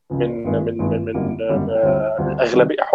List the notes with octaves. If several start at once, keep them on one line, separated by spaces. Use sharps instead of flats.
C#2 C#3 F3
G#1 G2 D#3 G#3
G#1 G2 D#3 G#3
G#1 F#2 D3 G3 A#3
G#1 F#2 D3 G3 A#3
D2 D3 G3 C4 F4
D2 D3 G3 C4 F4
C3 D#3 G3